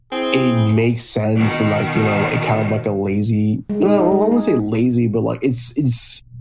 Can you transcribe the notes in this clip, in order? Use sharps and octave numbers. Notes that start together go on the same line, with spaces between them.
C4 E4 G#4
B2 D#3
G#3
D#4
D#4
G#3
G#4